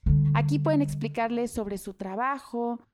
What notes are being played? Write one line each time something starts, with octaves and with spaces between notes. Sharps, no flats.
D3 G3